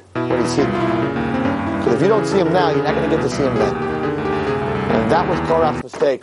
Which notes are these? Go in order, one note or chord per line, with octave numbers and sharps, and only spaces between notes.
B2 E4
E2
E4
B2
C2 F4
C2 F4
E4
A#2
C#3
D#2
D#2 C4
G2 C#4
G2
E4
G2
C#3 G4
C#3
G#4
E3
G#4
F2 A4
D3 A#4
D3 G#4
C#3
D2
E3
B2
C2
B2
G#4
D#2 G4
D#2
G4
D#3
D3 G#4
D2
G4
D2
C3 G#4
C2
A4
C2
D#2 A#4
D#2
G#4
D#2
E2
E2
B2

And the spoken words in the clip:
when He's hidden. Because if you don't see Him now, you're not going to get to see Him then. And that was Korach's mistake.